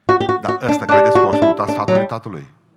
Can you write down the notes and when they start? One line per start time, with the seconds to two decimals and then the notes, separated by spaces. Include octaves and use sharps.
0.09 F#4
0.20 G4
0.29 F#4
0.48 F#4
0.68 D4
0.89 D4 G4 D5 A5 D6 F#6
1.15 F#4
1.33 D4
1.42 E4
1.68 D4
1.88 F#3
1.95 G3